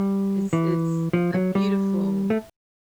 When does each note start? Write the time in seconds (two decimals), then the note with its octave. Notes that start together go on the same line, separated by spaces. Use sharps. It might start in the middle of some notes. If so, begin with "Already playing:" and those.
Already playing: G3
0.53 E3
1.13 F3
1.34 F#3
1.55 G3
2.30 A3